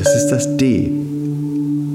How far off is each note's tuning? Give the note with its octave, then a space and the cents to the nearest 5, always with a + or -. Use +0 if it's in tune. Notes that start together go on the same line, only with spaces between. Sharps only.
C#5 +40